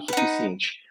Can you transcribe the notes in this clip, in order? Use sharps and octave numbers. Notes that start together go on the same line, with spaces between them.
D#4 B4 F#5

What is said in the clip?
o suficiente.